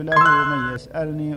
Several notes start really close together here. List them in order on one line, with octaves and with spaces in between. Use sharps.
G#6 C6 E6 F#6